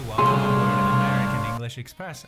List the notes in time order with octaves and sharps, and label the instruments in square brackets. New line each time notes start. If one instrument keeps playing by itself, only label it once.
[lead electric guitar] G2 [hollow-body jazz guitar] C3 A3 G#4 [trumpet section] D4 C#5 F5 [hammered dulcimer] C6